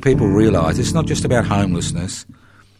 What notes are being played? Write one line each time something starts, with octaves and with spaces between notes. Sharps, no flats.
G1 F2 A2 D3